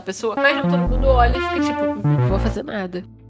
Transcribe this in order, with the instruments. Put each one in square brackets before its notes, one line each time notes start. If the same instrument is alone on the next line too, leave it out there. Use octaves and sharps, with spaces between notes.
[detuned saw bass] C#4
F3
F1
A#1
F4
D4
D3
B2
A#1